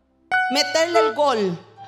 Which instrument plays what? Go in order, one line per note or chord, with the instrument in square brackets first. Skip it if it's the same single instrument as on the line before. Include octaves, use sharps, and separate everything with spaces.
[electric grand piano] F#5 F#6
[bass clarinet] A4